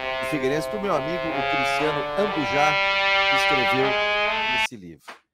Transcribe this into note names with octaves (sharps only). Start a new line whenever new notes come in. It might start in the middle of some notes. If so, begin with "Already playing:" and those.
Already playing: C3
C3
C3
C#3
D3
G3
G#3
A3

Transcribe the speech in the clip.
do Figueirense, do meu amigo, o Cristiano Andujá, que escreveu esse livro.